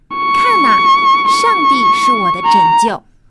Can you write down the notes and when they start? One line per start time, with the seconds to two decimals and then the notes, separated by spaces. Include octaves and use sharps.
0.16 C#6
1.30 C#6
2.45 A#5